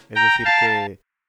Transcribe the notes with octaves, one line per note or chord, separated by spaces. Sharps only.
G5 A#5
F5 A5